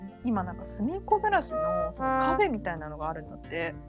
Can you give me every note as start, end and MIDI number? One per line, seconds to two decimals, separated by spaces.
1.52 1.86 75
1.99 2.35 60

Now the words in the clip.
今なんか隅っこ暮らしのそのカフェみたいなのがあるんだって。